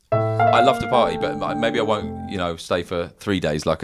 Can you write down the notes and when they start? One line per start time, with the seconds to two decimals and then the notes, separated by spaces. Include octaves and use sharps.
0.12 A2 E5
0.39 A#3 F5
0.47 E5
0.55 F5
0.66 A#3
0.93 A3 G5
1.20 D3
1.47 D3
1.74 A3
2.01 F1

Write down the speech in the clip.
I love to party, but maybe I won't, you know, stay for three days like